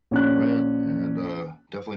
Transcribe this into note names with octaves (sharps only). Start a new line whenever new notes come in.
A#1 C#4 F#6